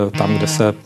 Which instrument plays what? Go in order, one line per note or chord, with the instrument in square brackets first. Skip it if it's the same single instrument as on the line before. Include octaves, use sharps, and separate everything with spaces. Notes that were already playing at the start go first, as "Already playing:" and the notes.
[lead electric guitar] D#3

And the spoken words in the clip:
tam, kde se